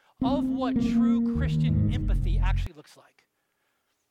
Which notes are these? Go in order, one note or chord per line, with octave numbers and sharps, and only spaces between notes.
C4
A#3
D#2
G#2
F#1
F1